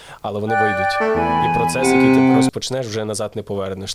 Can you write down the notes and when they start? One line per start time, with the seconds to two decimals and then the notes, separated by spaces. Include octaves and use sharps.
0.48 D5 G5 F#6
1.00 A3
1.14 E2 G#5 B5
1.80 C3 F#5